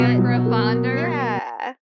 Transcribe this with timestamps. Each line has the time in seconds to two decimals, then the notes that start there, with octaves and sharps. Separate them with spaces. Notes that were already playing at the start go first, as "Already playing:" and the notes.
Already playing: B2 F#3
0.18 F#3
0.46 A#3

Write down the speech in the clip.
the heart grow fonder. yeah.